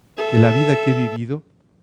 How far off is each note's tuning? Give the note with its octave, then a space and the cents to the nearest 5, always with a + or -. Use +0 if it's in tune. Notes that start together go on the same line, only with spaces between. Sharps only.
A4 -15 E5 +10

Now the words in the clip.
que la vida que he vivido